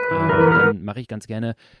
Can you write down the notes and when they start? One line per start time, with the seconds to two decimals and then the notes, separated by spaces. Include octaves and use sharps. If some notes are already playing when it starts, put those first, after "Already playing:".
Already playing: B4
0.11 E3
0.29 E3 A#4
0.41 B4
0.47 B3 A#4